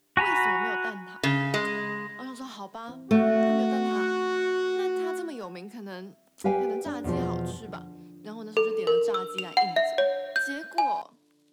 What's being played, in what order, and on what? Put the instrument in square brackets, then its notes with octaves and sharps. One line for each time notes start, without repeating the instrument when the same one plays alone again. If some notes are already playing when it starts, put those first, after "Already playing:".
[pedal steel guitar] F#4 G#5 A#5 B5
[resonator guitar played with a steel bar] C#3
G#3
[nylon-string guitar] A3 [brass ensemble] F#4
[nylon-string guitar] G4 B4 F5 G5 G#5
D4
E2 B2 D3 F3
[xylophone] A4
A#4
E6
F7
F#5
E5
C#5
G6
G#5